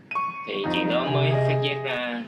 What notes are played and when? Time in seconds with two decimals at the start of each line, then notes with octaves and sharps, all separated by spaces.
0.11 C#6 D#7
0.64 F2 D#4
1.06 C3 G#5
1.30 G#4 D#5